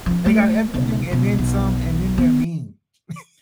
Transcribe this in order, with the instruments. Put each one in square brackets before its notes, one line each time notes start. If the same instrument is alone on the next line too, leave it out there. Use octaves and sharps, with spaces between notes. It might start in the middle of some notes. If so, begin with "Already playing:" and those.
[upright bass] F3 C#4
A3
B1 C#3
C#2 B2
B1
D3 B3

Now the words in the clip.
They got everything and then some, and then they're mean.